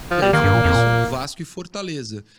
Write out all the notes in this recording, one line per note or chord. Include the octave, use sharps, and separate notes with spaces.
F3
G3
D#3 A#3
G2
A#2
F2
A#2